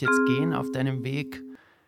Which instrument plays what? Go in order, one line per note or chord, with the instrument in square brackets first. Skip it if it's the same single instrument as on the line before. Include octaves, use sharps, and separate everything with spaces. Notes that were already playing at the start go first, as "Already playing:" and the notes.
[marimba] C4 G#4 F6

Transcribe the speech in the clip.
du jetzt gehen auf deinem Weg,